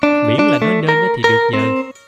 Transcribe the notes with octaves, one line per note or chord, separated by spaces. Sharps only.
D4
D4
A3
A#4
A#4
C4